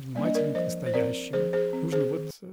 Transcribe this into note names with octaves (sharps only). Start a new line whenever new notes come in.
G3 A#3 D4 D5
D#5
A#4 D5
F3 C5 D#5
C5
C4 A#4 D5
F3 G#4 C5
G#4 C5
C4
G#4 C5
D#3